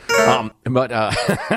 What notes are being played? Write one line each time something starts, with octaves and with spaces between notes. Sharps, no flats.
A3 A#4 C#5